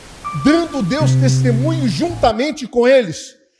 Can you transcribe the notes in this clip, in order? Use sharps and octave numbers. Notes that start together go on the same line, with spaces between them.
D6
C3
A1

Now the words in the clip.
Dando Deus testemunho juntamente com eles